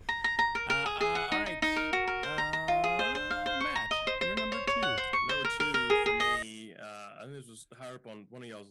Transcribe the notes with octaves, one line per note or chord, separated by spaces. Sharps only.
A#5
A#5
A#5
A#4
A#4
G#4
G#4
F#5
D#4
D#4
D#4
A#4
F#4
A#4
C5
A#5
A#5
F4
G#4
C5
C5
F5
C5
C#6
A#5
D#5
C5
C5
C5
C#5
C#5
F#5
C5
C#6
C5
A#4
A#4
A#4
G#4
G#4
D#5